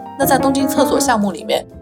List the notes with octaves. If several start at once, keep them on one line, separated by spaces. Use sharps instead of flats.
F#2 C#3 E3 D#4 F4
C#4
C#4 D#4
C4 D4
C#4